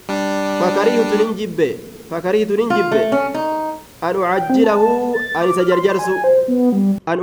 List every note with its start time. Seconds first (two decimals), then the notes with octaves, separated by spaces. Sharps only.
0.09 G3 D4
2.70 F4
2.92 A3
3.12 C#4
3.34 D#4
4.34 G5
4.50 C4
4.64 A5
5.13 A6
5.41 D6
5.59 F6
5.72 C6
5.99 G#5
6.24 C5
6.48 B3
6.72 G3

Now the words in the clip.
fakariihtu nin jibbe fakariihtu nin jibbe an ucajjilahu an isa jarjarsu an